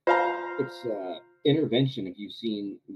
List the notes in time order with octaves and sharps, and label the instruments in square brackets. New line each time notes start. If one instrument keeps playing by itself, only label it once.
[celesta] F4 [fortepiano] C5 F5 A#5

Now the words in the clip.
It's uh intervention if you've seen